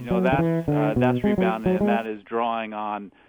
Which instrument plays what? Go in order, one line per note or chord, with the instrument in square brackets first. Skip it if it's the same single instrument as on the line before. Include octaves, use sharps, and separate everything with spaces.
[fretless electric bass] F#3
D3
E3
D3
B2
G#3
F#3
F#3
G#3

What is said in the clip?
you know, that's uh, that's rebounded, and that is drawing on,